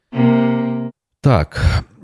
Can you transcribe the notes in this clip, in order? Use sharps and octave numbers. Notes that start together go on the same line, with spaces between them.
C3 A#3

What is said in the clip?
Так,